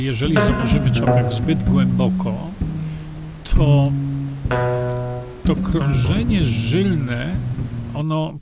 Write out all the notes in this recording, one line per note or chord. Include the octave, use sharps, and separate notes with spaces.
F#3
G#3
B3
A#3
G#3
B2
A#2
B2
F#3
F#3
D#3
C#3
A#2
B2
F#3
F3
D#3
C#3
B2
F#2
F#2
G#2
A#2
B2
A#2